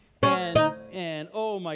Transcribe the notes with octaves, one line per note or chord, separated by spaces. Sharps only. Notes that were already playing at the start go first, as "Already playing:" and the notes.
C#4
D#4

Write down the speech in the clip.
And and oh my!